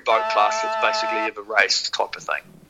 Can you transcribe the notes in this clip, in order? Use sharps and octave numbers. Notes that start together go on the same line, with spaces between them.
E5 A5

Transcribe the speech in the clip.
boat class that's basically ever raced type of thing